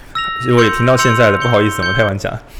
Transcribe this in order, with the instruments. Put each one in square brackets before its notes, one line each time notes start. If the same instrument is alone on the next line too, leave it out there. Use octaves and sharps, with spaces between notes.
[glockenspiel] E6 A#6 F7
C6 E6 G6 C#7 F7
C6 E6 G6 C#7 F7
G6 C#7 G7
G6 C#7 G7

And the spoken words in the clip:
其实我也听到现在的，不好意思，我太晚讲。